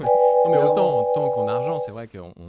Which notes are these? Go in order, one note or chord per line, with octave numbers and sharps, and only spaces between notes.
B4 D5 G5 G#5